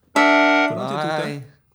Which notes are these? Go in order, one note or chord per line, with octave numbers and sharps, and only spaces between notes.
D4 A#4 E5 F#5